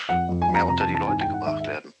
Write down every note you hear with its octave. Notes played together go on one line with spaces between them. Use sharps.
F2 F#5
F2
G#5
F2
A#5
C3 A#5
A5
E3
A5
G#2 G#5
G5
G#2
F#5
D#3 E5
E5